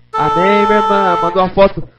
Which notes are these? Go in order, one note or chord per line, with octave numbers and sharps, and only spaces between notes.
A4